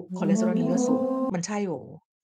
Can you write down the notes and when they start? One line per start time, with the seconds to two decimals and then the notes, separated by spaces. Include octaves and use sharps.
0.10 F#3
0.20 A3
0.25 G3
0.35 A3
0.56 B3
0.66 C4
0.72 A3
0.77 B3
0.88 C4